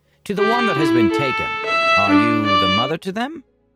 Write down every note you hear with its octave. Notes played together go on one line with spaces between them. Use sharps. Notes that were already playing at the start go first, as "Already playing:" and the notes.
G4
E4
A4
E5
D4
D5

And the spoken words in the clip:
To the one that has been taken, are you the mother to them?